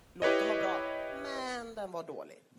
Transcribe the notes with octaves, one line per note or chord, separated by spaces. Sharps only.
E4 G4 B4 C#5 D#5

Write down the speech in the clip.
Låten var bra, men den var dålig.